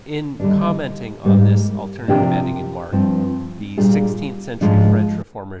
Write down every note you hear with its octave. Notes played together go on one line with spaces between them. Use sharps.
D#2 D3 G3 D4
G#2 G3 A#3 D#4
C3 F3 A#3 D4 G4
G2 F3 C4
A#2 G3 D4 F4 G#4
G#2 F3 G#3 D4